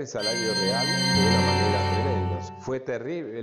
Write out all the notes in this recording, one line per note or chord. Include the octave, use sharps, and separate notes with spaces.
C3 F#3 A#5 G6 C7
F#2 G3 F#4 A4